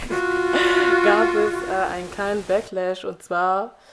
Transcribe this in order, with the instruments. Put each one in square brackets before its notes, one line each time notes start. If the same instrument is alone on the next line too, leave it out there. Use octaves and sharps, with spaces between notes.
[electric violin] F4 F#4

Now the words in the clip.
gab es äh, einen kleinen Backlash und zwar